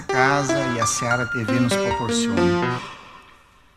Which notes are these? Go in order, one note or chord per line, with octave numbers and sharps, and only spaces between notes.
G4
E4
D6
F6
C4
G3
A#5
A#3
F3
B2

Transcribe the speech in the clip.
casa e a Seara TV nos proporcionam.